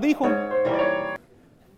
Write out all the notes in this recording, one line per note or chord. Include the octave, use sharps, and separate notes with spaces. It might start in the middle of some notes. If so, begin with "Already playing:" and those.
G#2 C#5
C5
E3 G3 A#3
D5
C#5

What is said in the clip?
dijo.